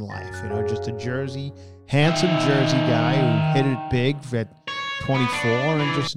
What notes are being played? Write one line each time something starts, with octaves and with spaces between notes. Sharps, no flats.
F#2 G#5 A6 A#6
F#6
G#4 F5
C#4
D#3 E5
C#5
B3
D4
E3